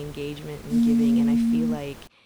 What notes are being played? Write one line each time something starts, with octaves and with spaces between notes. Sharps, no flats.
A#3